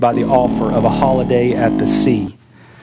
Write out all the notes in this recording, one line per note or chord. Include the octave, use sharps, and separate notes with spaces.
A1
D1
G#1